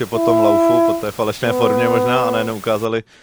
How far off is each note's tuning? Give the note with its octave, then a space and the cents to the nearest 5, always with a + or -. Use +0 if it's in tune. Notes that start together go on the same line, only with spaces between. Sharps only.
E4 +20
B3 +20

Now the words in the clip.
je po tom laufu, po té falešné formě možná a najednou ukázali